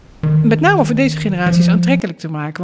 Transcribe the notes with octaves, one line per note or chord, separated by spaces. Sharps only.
D#3
F3